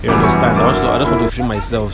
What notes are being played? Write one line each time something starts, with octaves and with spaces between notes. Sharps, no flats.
F#2 C#3 E3 G3 B3 D6
C#6
F#2 D3 A#3 D6
A#2 A#3 E4 B5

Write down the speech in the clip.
You understand? I also I just want to free myself.